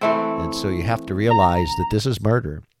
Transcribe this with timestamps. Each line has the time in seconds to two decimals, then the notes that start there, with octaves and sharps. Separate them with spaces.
0.01 E3 A3 C4
1.30 A#5